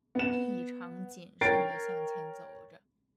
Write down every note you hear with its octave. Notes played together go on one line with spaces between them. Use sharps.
B3 E7
A#4 C#5 G5 A6 C7 D7